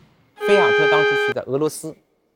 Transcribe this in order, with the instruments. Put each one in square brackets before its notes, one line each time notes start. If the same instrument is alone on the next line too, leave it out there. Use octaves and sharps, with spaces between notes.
[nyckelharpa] G#4 G5